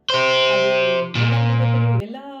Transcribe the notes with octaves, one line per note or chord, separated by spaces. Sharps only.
G4 C5
A#2